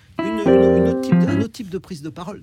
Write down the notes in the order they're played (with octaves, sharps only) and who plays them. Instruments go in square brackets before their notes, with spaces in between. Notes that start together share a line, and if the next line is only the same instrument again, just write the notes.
[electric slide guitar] E4
[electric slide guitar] F2 A#4 D5 [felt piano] C4 G4
[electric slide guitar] F3
G#2 C#4 E4